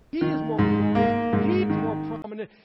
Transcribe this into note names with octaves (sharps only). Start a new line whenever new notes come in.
D#3
G#2
A#3
G#2
D#3